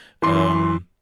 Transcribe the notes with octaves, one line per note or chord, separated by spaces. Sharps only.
E3 C6